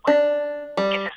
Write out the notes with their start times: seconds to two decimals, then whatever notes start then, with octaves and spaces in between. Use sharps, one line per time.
0.07 D4
0.77 G3